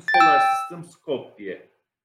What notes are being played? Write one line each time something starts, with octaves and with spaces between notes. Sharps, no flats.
A6
G5
E6